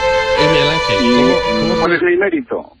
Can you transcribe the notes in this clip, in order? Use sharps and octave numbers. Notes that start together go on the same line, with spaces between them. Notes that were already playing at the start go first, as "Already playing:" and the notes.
Already playing: A4 C5
B4 D5
A2 E3 B4 D5